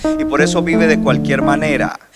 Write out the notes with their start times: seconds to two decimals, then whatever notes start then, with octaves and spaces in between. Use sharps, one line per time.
0.05 D#4
0.39 F3
0.73 A3
1.08 D3
1.42 D#4